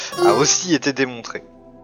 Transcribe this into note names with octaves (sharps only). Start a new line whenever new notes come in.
C#5
F4
F5
G4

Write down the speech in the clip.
a aussi été démontrée.